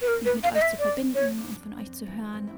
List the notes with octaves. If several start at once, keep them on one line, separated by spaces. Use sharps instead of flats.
B4
A#4
B4
F5
D#5
E5
D5
C#5